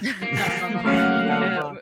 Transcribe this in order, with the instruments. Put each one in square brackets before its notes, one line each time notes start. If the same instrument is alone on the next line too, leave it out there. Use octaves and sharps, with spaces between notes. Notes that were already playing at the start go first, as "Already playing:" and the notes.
[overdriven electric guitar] A#3
[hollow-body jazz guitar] C#3 F#3 C#4 [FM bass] A3 [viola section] F5 F#5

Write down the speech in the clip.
no, no, no. no.